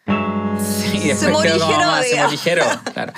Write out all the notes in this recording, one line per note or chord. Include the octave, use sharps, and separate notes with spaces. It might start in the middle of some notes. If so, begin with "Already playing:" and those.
G2 F#3 G#3 E5